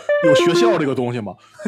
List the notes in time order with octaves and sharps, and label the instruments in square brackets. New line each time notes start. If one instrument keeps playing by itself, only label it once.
[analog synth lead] D5
C5
F4
F4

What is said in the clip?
有学校这个东西吗？